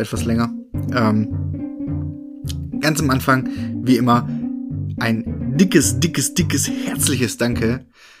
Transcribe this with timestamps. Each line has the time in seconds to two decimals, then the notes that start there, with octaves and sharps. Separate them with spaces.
0.17 F2 D3 A#3 C4
0.74 G2 D3 C4 D4
0.87 B3 C#4
1.02 B3 C#4
1.30 F#2 D3
1.53 C#4
1.59 C4 D4
1.80 C#4
1.87 F2 D3 C4 D4
2.44 E2 C#3
2.72 B3 C#4
3.00 E2 C3
3.28 C4 D4
3.42 B3 C#4
3.56 G#2 A#3 C4
3.73 D4
3.86 C#4
4.00 C4
4.13 G2 D3 A3 B3
4.28 A#3 C4
4.41 B3 C#4
4.70 G2 D3
4.98 A#3 C4
5.26 E2 C#3 A3 B3
5.40 A#3 C4
5.55 B3 C#4
5.68 B3 C#4
5.82 F#2 C#3 C4 D4
6.40 G2 D3
6.67 B3 C#4
6.97 G2 D3
7.53 E2 C3 A#3 C4